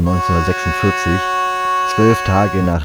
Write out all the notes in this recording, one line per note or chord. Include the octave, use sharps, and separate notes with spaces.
F#4 C#5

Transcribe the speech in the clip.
1946, zwölf Tage nach